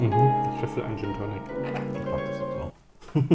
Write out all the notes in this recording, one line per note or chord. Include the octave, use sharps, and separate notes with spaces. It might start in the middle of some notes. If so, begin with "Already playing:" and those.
Already playing: C3 D#3 G#3 C#4 F4
G#4
A4
A#4
C#3 E3 G3 A#3 B4
C#5
C5
C#5
C5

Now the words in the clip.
Mhm. Ich löffel einen Gin Tonic. Ich mach das jetzt so.